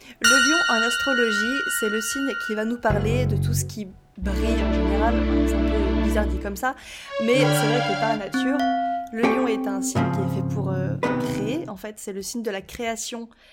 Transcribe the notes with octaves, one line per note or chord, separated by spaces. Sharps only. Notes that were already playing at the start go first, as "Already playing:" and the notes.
F6 F#6 A#6
F#1
B1 A3 D4 E4
C#5
D3 D4 G5 B5 F6 G#6
F5
C4
F5
C4 G4 A4 C#5 G5 G#5
G#2 C#3 F3 C4
B1 C3 D#3 B3 B4